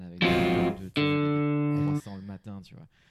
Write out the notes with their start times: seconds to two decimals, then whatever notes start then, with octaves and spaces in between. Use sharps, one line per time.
0.22 F3 F#3 G#3 B3 C4 F4
0.97 D3